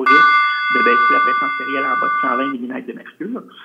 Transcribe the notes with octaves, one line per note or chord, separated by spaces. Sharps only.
D6 F#6 C7